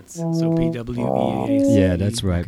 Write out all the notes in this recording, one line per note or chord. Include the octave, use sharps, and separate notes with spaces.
E3
C2
C#4